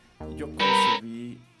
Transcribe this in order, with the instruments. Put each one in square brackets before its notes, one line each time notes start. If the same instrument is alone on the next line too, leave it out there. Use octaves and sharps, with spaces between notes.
[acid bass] D#2
[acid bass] G3 [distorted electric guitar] C4 C#4 [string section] A#4 B4 A#5 [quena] B5